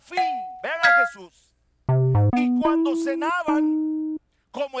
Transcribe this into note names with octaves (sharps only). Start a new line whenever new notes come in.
F#5
F5 F6 G#6 B6
C3
G#2
B3
E4
D#4